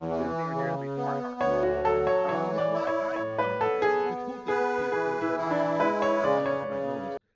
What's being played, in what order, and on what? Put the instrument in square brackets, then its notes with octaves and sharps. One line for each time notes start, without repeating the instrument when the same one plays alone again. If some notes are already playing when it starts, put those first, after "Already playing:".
Already playing: [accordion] E2
E3
C#3
B3
[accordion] D2 [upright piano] C#5
[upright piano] F#4
[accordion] F#3 [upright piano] A4
[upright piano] C#5
[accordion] E3 [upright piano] C#5
[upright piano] D5
[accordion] E4
[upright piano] C#5
[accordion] A2 [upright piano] C#5
[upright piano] B4
[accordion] B3 [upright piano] A4
[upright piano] G#4
[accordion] B3
[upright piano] G#4 [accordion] B4
[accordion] E3 [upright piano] G#4
[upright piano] E4
[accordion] E4
[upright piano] D4
[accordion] G#3 [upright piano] B4
[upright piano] C#5
[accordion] C#3 [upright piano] D5
[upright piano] C#5
[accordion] C#3